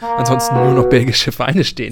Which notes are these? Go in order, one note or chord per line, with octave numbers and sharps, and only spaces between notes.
A#3
B3 F#4 B4